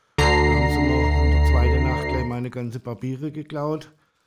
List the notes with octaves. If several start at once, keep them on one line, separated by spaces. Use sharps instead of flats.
D2 D3 A#5 C7